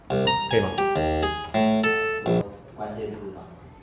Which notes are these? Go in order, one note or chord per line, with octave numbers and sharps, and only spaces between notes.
C2
A#5
G#5
G4
D#2
G#4
A2
A4
A#1